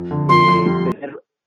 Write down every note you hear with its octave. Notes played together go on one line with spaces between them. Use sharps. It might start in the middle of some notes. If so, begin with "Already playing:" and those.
Already playing: F2
D3
F2 C6
F2
G3